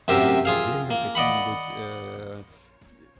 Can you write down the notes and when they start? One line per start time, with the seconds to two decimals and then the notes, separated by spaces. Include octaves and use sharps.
0.08 F#2 C3 G4 A#4 E5
0.45 F4 G#4 F5
0.91 A#3
1.15 D5 D#5 F#5 B5